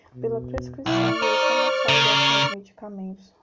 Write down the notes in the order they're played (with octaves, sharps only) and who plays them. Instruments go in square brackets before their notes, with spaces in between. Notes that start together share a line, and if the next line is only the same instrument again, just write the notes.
[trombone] B2
[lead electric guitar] B1 [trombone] E4 [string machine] D5 C#6 F6
[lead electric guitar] D#4 [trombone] C5
[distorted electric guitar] C#3 [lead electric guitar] A#4